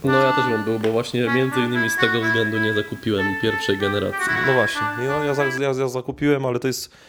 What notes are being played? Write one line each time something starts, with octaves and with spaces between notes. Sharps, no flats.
D4
C#4
D4
E4
F#4
E4
E4
A4
A4
G4
G4
F#4
E4
F#4
E4
D4
D4
E4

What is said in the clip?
No ja też bym był, bo właśnie między innymi z tego względu nie zakupiłem pierwszej generacji. No właśnie, no, ja, ja, ja zakupiłem, ale to jest